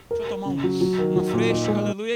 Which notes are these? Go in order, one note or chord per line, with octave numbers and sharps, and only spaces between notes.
A#4
A#4
C#3
F#3
F#3
D#3
F#3
A#2
D#4
G#3